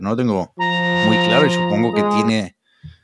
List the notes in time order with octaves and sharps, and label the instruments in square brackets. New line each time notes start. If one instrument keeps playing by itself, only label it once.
[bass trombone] F3 [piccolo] A#5
[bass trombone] G#3 [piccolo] D#6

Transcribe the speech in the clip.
No lo tengo muy claro y supongo que tiene